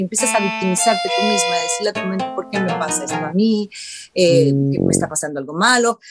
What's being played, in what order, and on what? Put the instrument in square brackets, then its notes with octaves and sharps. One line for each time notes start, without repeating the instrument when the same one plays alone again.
[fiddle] A3
F5
B4 F5
[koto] A3 C#5 D#5
C4
B2 G#3 A4 B4
F3 F#3 A#3 F4
B3 D#4
B2 D#3 F3 G#4 A#4
[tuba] C#3
F#1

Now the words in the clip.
empiezas a victimizarte tú misma, a decirle a tu mente, ¿por qué me pasa esto a mí? Eh, ¿Me está pasando algo malo?